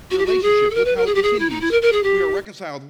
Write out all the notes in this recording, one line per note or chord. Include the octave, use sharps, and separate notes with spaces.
F#4
G4
F#4
G#4
A4
A#4
B4
A#4
G#4
G4
G#4
E4
D#4
E4
A#4
A#4
G#4
G4